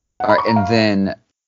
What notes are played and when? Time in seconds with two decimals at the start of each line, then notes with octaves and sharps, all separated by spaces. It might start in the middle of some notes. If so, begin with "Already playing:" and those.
0.20 F#5
0.29 B5
0.38 C#6
0.47 A#5
0.56 F5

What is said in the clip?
All right, and then